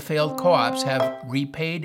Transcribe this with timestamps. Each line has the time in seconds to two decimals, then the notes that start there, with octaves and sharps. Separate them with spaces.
0.22 C4
1.00 G4 E5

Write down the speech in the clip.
failed co ops have repaid